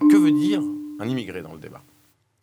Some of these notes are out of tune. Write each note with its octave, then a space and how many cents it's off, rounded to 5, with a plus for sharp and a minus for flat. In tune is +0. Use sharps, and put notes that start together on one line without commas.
D4 +25